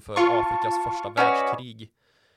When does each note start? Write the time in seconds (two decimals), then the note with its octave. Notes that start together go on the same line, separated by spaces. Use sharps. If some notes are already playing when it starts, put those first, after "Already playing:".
0.16 F4 A5 C#6
1.17 C#4 F#4 B4 D5 D#5 G#5